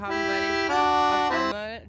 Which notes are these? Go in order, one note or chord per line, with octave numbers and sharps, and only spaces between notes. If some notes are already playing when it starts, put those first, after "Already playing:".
E4 G4
D4 F#4
C4 E4